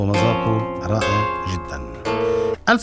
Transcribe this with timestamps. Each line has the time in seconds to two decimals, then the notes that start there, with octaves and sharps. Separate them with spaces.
0.14 F3 C4 C#4
1.01 G#4 C5 C#5 F5
2.05 A2 A3 A#3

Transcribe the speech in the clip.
ومذاقه رائع جدا. ألف